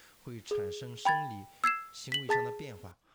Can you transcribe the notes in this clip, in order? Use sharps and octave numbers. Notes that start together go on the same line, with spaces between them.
G#4
G5 B5 G#6 A6
E6 G#6 C7 E7
B6 F#7
G#4 A5 A6 B6